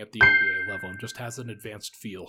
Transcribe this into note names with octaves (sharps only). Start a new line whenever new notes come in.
G6 C7